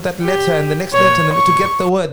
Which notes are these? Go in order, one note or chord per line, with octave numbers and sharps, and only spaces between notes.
G4
C#5
C#6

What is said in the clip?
that letter and the next Yeah. letter and then to get the word.